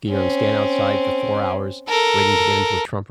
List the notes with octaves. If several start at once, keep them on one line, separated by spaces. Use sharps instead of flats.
C4 C#4
A4 A#4